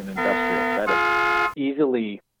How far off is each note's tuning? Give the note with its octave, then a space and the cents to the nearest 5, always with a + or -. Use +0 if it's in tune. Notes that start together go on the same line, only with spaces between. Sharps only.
B3 +15 A#4 -40 F5 -45
F4 +0 G#4 +30 F#5 -45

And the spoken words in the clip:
an industrial setting. Easily,